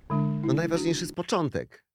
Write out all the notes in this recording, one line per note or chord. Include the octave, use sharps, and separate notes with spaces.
D3 G#3 D4
E4
D4 F#4